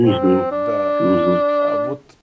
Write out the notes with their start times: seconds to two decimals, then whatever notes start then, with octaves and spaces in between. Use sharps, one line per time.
0.06 C4
0.51 D4